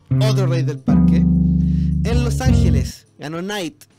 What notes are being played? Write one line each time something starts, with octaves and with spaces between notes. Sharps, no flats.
C3
D2 F3 G3 B3
C#2
C2 F2 A#3